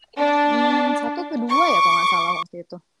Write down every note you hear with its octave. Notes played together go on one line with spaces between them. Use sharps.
D4
C#6 D6